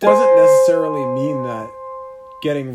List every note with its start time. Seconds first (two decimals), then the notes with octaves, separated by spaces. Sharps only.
0.02 C5 G#5